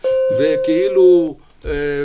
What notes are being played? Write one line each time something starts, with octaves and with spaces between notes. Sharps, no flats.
C5